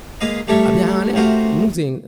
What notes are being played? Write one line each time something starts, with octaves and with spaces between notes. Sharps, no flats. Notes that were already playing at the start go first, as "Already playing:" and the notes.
G#3 A#3 B4 D#5 F5
G3 A3 A4 A#4 C#5 E5
C3 A3 F4 F#4 A#4 C5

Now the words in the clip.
ဟာလားအပြန်ဟန်လည်းနှုစဉ်